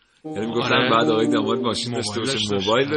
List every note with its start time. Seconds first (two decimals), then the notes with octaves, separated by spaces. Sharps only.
0.25 D#3
1.02 D#3
1.21 D3
1.40 C3
1.61 A#2